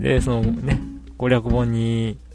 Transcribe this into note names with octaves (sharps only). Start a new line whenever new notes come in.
C4
A#3
C#4
C4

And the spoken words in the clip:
で、そのね、攻略本に、